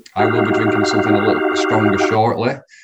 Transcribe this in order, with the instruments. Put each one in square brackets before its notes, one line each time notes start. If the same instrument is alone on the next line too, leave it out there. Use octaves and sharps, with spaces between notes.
[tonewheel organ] D#4 F#4 G4 F5